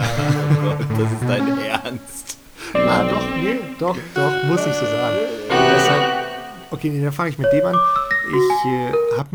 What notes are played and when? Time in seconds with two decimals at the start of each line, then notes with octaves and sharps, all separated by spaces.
0.03 A#2
0.17 D3
0.90 A2
1.21 B2
1.39 C#4
2.75 B1 C4 D5
4.16 F#4
4.57 D4
5.50 A1 C3 B3 F#4 G4 F#6
7.44 C#5
7.73 D6
7.96 E6
8.11 A#6
8.33 F#4
8.50 G#5
8.93 A#4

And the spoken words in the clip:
oh Gott, das ist dein Ernst. ja, doch, nee, doch, doch, muss okay, ich so sagen. Ja, ja, Deshalb, okay, nee, dann fange ich mit dem an. Ich äh, habe